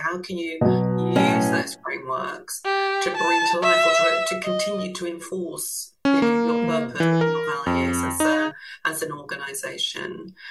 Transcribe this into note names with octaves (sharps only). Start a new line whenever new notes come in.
B2 F#3
A2 C#4
G4
A5
E5
D#5
C#4
A#3
E3
A#4
F2
D#4